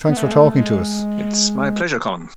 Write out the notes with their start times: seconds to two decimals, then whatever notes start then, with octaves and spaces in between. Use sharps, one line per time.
0.09 B3
0.17 A3
0.23 G#3
0.31 A3
0.54 G#3